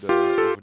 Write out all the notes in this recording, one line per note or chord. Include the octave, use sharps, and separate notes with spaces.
F4 G4
A4